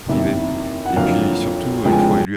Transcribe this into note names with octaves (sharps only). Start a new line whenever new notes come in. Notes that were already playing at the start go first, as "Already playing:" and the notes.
F#1 E2 C3 D#3 E5
F#5
F#1 F2 D3 F#3 A#3 F5
F1 E2 C#3 F3 G#3 G5
G#5
G5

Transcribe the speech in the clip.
privée. Et puis surtout, une fois élu